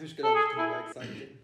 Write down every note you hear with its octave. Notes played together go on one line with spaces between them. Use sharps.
A4
G#4
E4